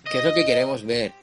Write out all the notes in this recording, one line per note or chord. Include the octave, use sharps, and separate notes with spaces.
D#5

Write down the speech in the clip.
¿Qué es lo que queremos ver?